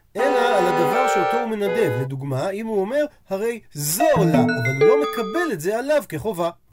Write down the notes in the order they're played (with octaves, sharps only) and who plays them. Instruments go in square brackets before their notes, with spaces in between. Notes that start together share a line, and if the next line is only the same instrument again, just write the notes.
[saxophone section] G3 G#3 B3
G4 A4 A#4 C5 D5
B2 G#4 B4
[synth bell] F5
E3
B3
F#6
C7
A4
D#6
D#6
D#6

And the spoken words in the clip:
אלא על הדבר שאותו הוא מנדב. לדוגמה, אם הוא אומר, הרי זו עולה, אבל הוא לא מקבל את זה עליו כחובה.